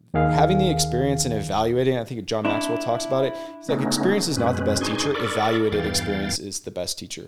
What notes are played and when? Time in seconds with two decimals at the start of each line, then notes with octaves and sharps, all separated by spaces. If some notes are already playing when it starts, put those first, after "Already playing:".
0.14 D#2 D#3 G#4 F5
2.45 D4 E4
3.69 C#3 A3 B3 C#4 D#4
4.37 F#2 B2 G#3 C4 C#4 B4
4.81 D4 D#4 G#4 G#5 C6 C#6
5.14 A4 A#4 D5 B5 C#6 D6
5.72 E2 G2 E3 F5 G5 A6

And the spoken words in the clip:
having the experience and evaluating, I think John Maxwell talks about it. He's like, experience is not the best teacher. Evaluated experience is the best teacher.